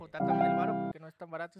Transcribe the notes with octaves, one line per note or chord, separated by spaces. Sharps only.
C3 E3 G3 F5
G5
F5